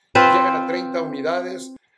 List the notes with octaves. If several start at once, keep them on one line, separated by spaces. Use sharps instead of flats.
C4 F4 B4 C5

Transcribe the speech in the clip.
llegan a 30 unidades,